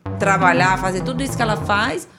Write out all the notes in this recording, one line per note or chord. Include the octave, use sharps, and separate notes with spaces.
G2
E3
C4
C#3
F1
G1
E3
A#1
A#2
D#3
F#2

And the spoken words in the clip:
trabalhar, fazer tudo isso que ela faz?